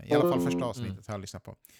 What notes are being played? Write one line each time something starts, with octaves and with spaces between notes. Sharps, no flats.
D3
F3
F2